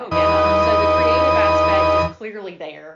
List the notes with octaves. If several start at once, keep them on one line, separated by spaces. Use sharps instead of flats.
E2 D#4 B4 D#5